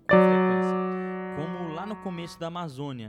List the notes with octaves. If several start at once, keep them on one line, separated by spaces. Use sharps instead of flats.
F#3 D5 A6